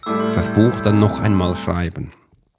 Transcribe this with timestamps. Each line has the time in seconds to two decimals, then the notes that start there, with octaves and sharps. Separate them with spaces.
0.03 E6
0.06 A2 G3 E4 A4 D6
0.20 C6
0.33 E6
0.46 G6
0.66 G6
0.85 D2 C3 G3 E6
1.24 C6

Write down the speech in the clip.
Das Buch dann noch einmal schreiben.